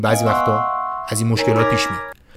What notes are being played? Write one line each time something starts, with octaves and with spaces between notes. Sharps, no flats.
B3 D#5 F5 G#5
E5 F#5 C6 C#6 E6
D#4 A#4 C#5 G#5 A#5
B5 D6 F6 G#6 A#6 B6